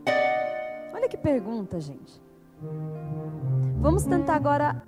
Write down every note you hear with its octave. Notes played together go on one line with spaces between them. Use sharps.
D5 D#5 F#5
D#3
D#3
C3
D2
C#4
B2